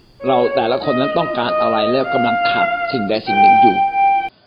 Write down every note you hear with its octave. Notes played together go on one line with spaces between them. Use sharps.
C#5
D#5
D#5
F5
G5
G5